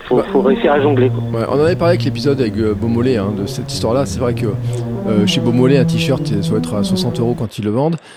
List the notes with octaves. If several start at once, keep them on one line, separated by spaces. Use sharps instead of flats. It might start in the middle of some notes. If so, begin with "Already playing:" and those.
A#3
A#3
G3
A#3
G3
A#2
G2
B2
A#2
A#2
G2
F#2
F#2
G2
G2
B2
C#3
C#3
F#2
G2
E2
F#2
A#2
C#3
B2
A#2
B2
A#2
G3
F#3
E3
D3
E3
B3
G3
F#3
E3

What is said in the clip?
Faut, bah faut réussir à jongler quoi. Ouais, on en avait parlé avec l'épisode avec Beaumolet hein, de cette histoire-là. C'est vrai que euh, chez Beaumolet, un t-shirt, ça doit être à 60 euros quand ils le vendent,